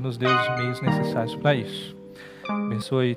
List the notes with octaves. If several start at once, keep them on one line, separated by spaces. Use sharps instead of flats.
D#5 F#5 C6 D#6 F#6 C#7
C7
D#3 G3 A#3 A#5
G#3 D6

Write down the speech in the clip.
nos dê os meios necessários para isso. Abençoe